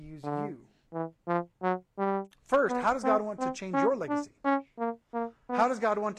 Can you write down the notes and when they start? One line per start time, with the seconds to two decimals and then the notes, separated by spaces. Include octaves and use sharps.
0.24 D3
0.93 E3
1.28 F3
1.63 F#3
1.99 G3
2.69 B3
3.04 C4
3.39 C4
3.74 C#4
4.09 D4
4.45 C#4
4.79 A#3
5.14 A#3
5.50 B3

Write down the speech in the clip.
use you? First, how does God want to change your legacy? How does God want